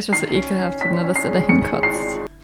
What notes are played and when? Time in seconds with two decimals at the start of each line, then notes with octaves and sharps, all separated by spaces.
0.13 D#3 C7
0.35 C#4
0.59 C#4
0.81 C#4 B6
1.04 C#4
1.16 C7
1.27 G#3
1.49 D#3 C#7
1.72 G#3
1.83 C7
1.95 F4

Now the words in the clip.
ich was so ekelhaft finde, dass der da hinkotzt.